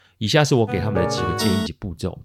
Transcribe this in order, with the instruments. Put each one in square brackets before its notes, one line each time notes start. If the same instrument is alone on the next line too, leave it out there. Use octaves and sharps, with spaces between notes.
[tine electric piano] A#2 C#3 A3 [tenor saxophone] B3
[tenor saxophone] C#4 [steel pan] G#4 A#4 D5
[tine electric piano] G#2 [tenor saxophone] F#4
[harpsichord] A3 A#5 [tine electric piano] D#4